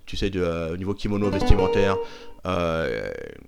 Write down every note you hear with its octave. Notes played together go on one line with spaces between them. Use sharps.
B3
D4
B3
G#4
A#4